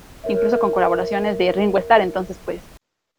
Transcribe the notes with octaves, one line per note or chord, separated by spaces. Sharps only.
A#4 C#5 E5